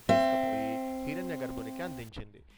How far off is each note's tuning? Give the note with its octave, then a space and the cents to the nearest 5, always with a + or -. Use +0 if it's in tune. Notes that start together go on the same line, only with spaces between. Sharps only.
C4 +0 E5 +30